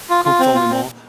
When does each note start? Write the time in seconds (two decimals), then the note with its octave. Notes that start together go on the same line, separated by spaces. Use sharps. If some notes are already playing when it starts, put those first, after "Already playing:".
0.10 F4
0.25 F4
0.40 C4
0.55 F4
0.70 C4